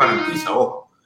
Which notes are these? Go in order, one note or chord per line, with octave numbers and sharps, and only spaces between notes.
F4
D#4
D#4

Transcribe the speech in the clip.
garantiza, ojo.